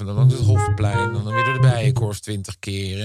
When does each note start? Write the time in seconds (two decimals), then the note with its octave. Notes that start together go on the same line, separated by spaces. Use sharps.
0.17 C3
0.30 A#2
0.42 G#2
0.55 G2 G#4
0.67 G2
0.81 G#2
0.93 A#2 A#4
1.32 C5
1.60 C3
1.70 A#2
1.83 C3
1.96 A#2